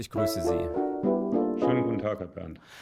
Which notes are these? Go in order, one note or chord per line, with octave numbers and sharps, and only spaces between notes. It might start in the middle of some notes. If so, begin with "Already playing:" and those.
E4 A4 C#5 E5
F4 A4 D5
D4 F#4 A#4
G3 B3 E4 G4 B4
A#3 D4 F4 A4
C#4 F4 G#4 B4 D#5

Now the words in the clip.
Ich grüße Sie. Schönen guten Tag, Herr Bernd.